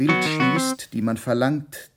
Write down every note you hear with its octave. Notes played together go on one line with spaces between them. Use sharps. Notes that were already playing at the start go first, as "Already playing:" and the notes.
F#3 B3 F#4
D#3
F#3 B3 F#4
C4